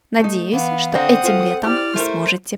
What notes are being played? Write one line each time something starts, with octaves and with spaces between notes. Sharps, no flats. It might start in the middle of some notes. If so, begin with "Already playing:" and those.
A3 D#4
E3 B3 F5
D3 C4 C5 F#5 A#5 D#6
F4 A4 C5 F5
E4 G4 D5 F6
A3 A#4 C5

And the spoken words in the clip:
Надеюсь, что этим летом вы сможете